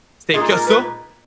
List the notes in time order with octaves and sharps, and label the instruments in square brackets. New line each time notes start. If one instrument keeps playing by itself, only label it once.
[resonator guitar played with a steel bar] A#2 G#3 D#4 [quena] G#4
[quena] A#4
B4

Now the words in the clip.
c'était que ça.